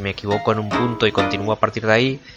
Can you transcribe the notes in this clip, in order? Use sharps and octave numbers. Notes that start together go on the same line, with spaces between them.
F5 A#5
G#3 A3 D#4 E4 C5
D4 F4 A#4 B4 D5 D#5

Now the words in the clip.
me equivoco en un punto y continúo a partir de ahí,